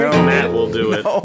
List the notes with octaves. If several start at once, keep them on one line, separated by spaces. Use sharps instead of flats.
F2 G#4 D#5 G5 A#5 B5